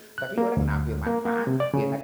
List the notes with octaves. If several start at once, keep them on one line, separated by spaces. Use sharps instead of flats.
F#6
A#3
D2
A#3
A#3
C3
D5
C#3